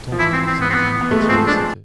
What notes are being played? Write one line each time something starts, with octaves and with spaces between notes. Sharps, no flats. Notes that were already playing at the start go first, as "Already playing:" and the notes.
F3
E3 E4
C4
C4
B3
C4
B3
B3
A3
G#3
F3 C4
G#3 D4